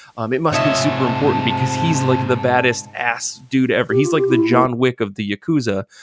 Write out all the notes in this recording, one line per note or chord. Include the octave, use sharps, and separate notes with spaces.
G#2 C3 F4 C#5 D#5 E5 A5
G4
F4
G4
E4
A#3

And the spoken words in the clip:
Um, it must be super important because he's like the baddest ass dude ever. He's like the John Wick of the yakuza.